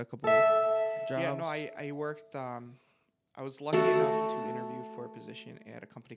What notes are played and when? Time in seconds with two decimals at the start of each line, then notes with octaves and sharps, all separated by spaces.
0.24 A4 E5
3.73 A3 F#4 A4